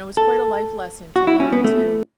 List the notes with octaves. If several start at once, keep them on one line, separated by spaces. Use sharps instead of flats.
A4
F#4
E4
C#4
B3
A3